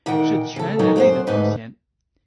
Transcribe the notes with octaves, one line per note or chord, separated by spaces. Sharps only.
A#2 D#3 A#4 F#5 G5
C#3 A4
A#2 D#3 F#3 B3 D#4
F#2 C4 E4 F#4 C5
D2 G#2 D#4 B4